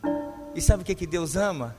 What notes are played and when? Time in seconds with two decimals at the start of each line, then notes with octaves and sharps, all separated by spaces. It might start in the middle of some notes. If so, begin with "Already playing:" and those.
0.04 D4 E4 D5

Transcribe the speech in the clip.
E sabe o que, que Deus ama?